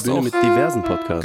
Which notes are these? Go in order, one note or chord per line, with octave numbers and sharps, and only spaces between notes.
F4
E4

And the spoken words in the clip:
Bühne auch- mit diversen Podcasts.